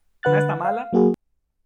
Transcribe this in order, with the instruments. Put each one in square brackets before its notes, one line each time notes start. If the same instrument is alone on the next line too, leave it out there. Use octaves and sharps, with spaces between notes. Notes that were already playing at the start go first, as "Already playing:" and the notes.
[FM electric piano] D3 B4 F#5 F#6 A6
F5
F#3 A#3 F#4 G#4